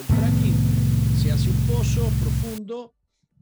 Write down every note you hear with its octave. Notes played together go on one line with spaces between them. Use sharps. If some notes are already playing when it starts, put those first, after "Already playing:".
C2 A2 D#3 B3